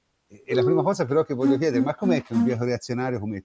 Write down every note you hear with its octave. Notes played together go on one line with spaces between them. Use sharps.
A#4
F#4
C#4
C4
B3
A#3